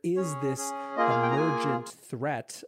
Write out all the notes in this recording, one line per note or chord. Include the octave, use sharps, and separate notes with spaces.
C#4 G#4 C#5
C#4 G#4
A#3 F4 G#4 D#5
F5
G5
A#5
A#3 F4 G#4 G#5